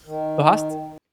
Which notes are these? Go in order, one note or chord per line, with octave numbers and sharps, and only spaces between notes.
D#3